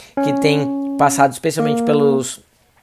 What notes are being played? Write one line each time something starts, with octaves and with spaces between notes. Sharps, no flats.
C#4
A#3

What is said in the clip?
que tem passado especialmente pelos